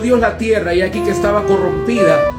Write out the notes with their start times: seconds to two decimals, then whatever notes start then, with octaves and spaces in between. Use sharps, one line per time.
0.94 F4
1.39 G4
1.96 D5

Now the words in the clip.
Dios la tierra y aquí que estaba corrompida,